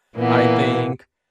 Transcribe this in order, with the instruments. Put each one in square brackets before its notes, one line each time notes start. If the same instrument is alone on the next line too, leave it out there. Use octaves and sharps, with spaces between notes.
[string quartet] A#2 E3 A#3 B3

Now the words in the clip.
I think